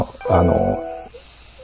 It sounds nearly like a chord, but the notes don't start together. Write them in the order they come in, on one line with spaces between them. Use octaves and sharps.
G5 B4 E4 F#5